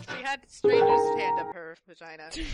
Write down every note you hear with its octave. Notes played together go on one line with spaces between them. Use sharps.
G#4
A#4
G5
A#5